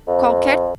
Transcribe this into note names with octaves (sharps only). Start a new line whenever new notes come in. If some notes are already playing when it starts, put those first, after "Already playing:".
F2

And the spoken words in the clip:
qualquer